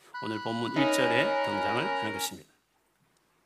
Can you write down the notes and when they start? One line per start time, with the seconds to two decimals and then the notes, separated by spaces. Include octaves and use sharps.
0.14 B5 F#6
0.76 C#4 D#4 A#4 C#5 A#5